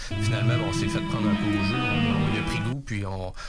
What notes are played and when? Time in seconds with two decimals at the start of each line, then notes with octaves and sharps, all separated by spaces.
0.11 G#2 E4
0.25 A#2
0.39 B2
0.52 D#3
0.66 E3
0.79 G3
0.93 E3
1.06 G3
1.19 G#3 D#4
1.32 G3 E4
1.46 G3 D#4
1.61 G3
1.74 B3
1.91 D#3 A#3
2.09 D#3 G3
2.27 E3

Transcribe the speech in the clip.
Finalement, ben, on s'est fait prendre un peu au jeu. On a, on y a pris goût, puis on,